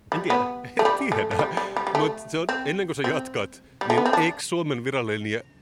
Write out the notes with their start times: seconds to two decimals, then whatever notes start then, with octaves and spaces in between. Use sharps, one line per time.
0.12 G3
0.30 B3
0.79 A3
0.85 G3
1.12 A3
1.31 A3
1.39 G3
1.57 G3
1.77 G3
1.87 G3
1.95 A3
2.49 C4
3.04 C4
3.81 G3
3.90 A3
3.98 B3
4.05 C4
4.13 D4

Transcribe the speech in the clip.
En tiedä. Et tiedä, mutta ennen kuin sä jatkat, niin eikö Suomen virallinen